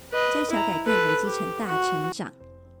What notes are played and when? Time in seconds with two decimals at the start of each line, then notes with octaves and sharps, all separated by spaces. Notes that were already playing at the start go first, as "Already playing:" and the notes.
0.12 B4 D#5
0.50 E4 A#5
0.86 A4 B4
1.26 G4
1.66 F#4